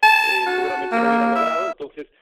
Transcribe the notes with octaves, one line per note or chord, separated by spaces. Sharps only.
A5
F#4
A#3
E5